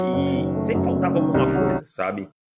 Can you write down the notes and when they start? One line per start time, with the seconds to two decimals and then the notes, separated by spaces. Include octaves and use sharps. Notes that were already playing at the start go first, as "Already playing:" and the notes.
Already playing: F#3
0.13 F#1
0.35 D#3
0.55 A3
0.75 F#2
0.95 F#1
1.15 D#3
1.34 C2
1.55 F#3